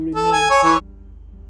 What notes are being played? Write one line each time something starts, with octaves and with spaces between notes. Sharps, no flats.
A4
G#5
C#5
E3